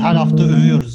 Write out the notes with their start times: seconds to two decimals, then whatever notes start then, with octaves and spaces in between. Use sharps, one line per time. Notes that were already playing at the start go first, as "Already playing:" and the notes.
Already playing: A3
0.12 D#3
0.33 D#3
0.53 A#3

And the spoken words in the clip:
her hafta övüyoruz